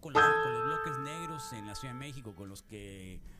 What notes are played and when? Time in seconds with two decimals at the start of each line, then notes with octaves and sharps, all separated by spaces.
0.15 A4 A5 D#6 E6 G6 G#6